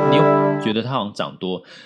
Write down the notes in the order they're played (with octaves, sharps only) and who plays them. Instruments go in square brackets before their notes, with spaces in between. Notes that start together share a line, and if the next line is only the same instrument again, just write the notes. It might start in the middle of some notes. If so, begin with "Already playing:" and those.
Already playing: [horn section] D3 G3 E4